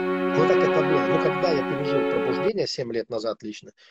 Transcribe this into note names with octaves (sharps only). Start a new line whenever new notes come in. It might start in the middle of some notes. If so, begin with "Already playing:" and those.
Already playing: F#3 C#4 F#4
F#4
F#4
F#4
F#3 C#4 A4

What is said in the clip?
Вот так это было. Но когда я пережил пробуждение 7 лет назад лично,